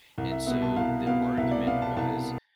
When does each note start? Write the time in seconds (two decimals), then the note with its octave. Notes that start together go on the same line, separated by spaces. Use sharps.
0.18 C2
0.31 E5
0.46 B2 B3 E5
0.62 A5
0.76 C2 F5
1.07 B2 B3 F5
1.37 C2 E5
1.51 D5
1.66 B2 B3 F5
1.82 A5
1.97 C2 A5